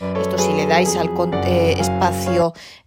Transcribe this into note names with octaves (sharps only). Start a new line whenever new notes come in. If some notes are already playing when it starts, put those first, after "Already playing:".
Already playing: F#2 B4 D5
A4 C#5
F#3 G#4 B4
A4
F2 G#4
F#1 D5 F#5
F#3 F5 G#5
C#5 F5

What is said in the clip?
Esto si le dais al eh, espacio